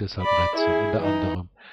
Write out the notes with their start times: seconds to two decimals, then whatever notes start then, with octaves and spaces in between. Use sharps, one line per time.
0.22 D5 B5
0.56 E4 G#4
0.98 E3 D#4